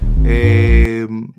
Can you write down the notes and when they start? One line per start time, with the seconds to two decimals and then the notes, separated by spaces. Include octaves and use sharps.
0.01 D#1
0.16 G#1
0.43 G2
0.68 A#1